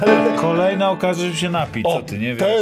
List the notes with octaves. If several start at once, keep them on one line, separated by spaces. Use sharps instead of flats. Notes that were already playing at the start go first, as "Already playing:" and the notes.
A3 D4 G#4 A4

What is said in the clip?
Ale Kolejna okazja, żeby się napić, co O, ty, nie to wiesz?